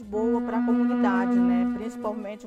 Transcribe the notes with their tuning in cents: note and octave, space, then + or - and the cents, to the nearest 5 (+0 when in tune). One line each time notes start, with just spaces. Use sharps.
B3 -25